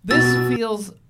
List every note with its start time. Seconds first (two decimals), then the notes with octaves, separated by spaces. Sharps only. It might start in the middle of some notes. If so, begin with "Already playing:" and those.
0.11 B2 E6 A6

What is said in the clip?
This feels